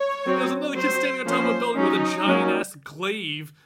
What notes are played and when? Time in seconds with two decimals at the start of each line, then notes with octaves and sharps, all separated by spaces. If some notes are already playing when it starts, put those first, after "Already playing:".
Already playing: C#5
0.25 F#3 C4
0.74 F#3 C4 C5
1.25 F3 A#3 C#4 C5
1.75 F#3 C#4 D#4
2.26 F#3 A#3 C#4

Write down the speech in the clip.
It was another kid standing on top of a building with a giant ass glaive